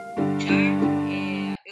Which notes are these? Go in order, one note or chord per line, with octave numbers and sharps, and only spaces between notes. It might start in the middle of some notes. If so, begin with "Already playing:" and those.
Already playing: F5
G2 D3 G3
G2 D3 G3
G2 D3 G3